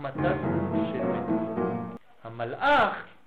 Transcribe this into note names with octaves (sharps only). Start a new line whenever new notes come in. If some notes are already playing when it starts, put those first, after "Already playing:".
D2 C3 D#3
G1 F#2 C#3 E3 A3
A2 E3 A3
C#2 B2 F#3 A#3 C#4
A2 E3 A3
A#1 A#2 F#3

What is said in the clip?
מטס הוא שמתה. המלאך